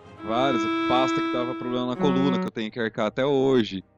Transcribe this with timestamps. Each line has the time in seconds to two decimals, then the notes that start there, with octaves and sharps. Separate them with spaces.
0.23 E4
1.97 F#3